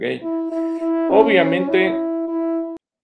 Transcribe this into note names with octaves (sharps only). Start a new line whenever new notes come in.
E4
E4
E4
C#4
E4
E4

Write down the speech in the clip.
Obviamente,